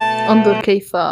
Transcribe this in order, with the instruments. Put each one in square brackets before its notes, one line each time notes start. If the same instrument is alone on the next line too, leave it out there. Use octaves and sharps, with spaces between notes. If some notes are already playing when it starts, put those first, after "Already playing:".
Already playing: [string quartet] B2 A3 A5